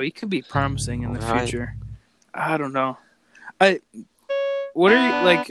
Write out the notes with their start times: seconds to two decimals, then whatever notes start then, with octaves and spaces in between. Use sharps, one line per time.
0.55 A#1 G#2 C#3
4.30 C#5
4.87 B3 E4
5.12 D4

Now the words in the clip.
He could be promising in the Overhyped. future. I don't know. I what are you like?